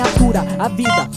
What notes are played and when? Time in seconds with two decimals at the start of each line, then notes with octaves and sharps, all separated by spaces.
0.20 F#3
0.85 F5 C6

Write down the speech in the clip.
atura a vida.